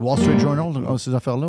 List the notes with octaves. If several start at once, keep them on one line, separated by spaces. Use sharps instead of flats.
G#2 G3 A3 A#3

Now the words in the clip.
Wall Street Journal, ces affaires-là?